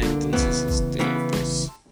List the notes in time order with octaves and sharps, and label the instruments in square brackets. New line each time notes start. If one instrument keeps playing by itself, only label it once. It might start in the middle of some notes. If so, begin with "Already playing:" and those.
Already playing: [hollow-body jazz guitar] D3 A#3
C#3 E3 B3
C#3 E3 B3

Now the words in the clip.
Entonces este pues